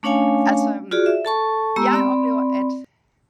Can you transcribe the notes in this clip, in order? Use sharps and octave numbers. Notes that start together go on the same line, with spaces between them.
A3 C#4 D4 C#5 F5 G#5
F4 F#4 G#4 D5
E5
A4 A5 C#6
G#3 B3 G4 A#5 E6
C4 D5 B5